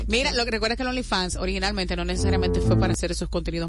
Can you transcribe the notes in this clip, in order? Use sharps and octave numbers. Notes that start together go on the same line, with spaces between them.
F2
A2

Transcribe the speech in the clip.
Mira, lo que recuerda que el OnlyFans originalmente no necesariamente fue para hacer esos contenidos